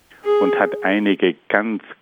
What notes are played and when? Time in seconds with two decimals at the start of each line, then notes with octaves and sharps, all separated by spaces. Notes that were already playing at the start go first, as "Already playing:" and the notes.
0.25 G#4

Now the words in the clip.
und hat einige ganz